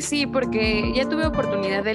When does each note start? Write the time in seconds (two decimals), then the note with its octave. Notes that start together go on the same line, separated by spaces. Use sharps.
0.12 A#2
0.43 A#2
0.73 D3
1.03 D4
1.34 D3 D5
1.65 C4